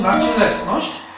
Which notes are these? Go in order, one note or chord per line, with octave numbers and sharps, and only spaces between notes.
A#3
D#4
E4